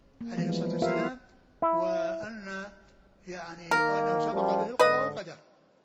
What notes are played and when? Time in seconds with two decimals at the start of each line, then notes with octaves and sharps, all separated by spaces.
0.21 A#3
0.37 E3 F3 G3 G#3 B3
0.49 F3
0.66 B3
0.82 F4 G4 A#4 E5 F5
0.95 E4
1.62 E4
3.71 D#3 A#3 A#4
4.32 F#2 F3 G3
4.79 G#2 D3 B4 D#5